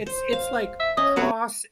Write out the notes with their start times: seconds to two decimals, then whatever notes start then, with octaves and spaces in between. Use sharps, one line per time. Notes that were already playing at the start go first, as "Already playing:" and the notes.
0.06 C5
0.33 F5
0.80 E5
0.97 C#4 D#5
1.16 C3 F#3 B3 C#5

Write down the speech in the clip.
It's it's like cross.